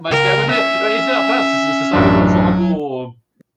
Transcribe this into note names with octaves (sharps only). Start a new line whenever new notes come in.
C#2 A#4 G5
C#4 E5
A1 F#2 F#3 D4